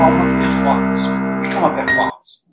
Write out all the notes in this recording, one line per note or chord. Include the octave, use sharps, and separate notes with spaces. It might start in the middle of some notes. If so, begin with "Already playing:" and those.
Already playing: C2 C3 G3 A#3
A#6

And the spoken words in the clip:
a uma performance. O que é uma performance?